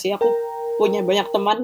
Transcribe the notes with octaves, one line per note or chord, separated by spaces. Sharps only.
A#4 G5 A#5